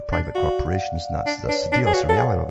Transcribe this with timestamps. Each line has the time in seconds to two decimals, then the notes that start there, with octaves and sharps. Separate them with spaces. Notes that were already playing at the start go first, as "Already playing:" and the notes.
Already playing: D5
0.13 D4
0.25 D5
0.35 F#4 F5
0.66 F#5
0.96 F5
1.26 D4 D5
1.44 B4
1.48 D4 C#5
1.72 D4 D5
1.86 G#4
1.94 F#4 F5
2.09 A4
2.17 G#4 F#5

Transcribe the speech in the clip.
private corporations, and that's, that's the deal, that's the reality of